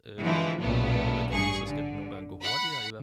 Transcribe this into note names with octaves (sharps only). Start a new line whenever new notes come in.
D3 E3 F3 G#3 E4
B1 A#2 C#3 A3 B3
A1 G2 G#4 C#6
D3
F#5 B5